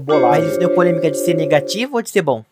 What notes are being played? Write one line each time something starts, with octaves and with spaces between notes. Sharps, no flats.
D4 F4 G4 C5 C#5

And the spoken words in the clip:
bolado. Mas isso deu polêmica de ser negativo ou de ser bom?